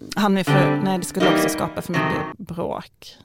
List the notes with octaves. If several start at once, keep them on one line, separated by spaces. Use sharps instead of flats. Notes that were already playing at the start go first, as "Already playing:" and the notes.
D3 G3 C4
E3 G3 A#3 D#4
F2 C3 D#3 F#3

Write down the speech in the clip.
han är för, nej det skulle också skapa för mycket bråk.